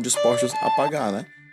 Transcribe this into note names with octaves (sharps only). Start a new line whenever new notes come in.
D5
A5